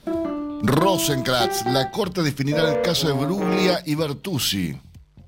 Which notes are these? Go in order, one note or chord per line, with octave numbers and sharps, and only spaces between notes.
E4
D4
E4
G4
G4
A#3 B4 D5
C#3
A#2 D#3 F#3 G#4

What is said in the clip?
Rosenkratz, la Corte definirá el caso de Bruglia y Bertuzzi.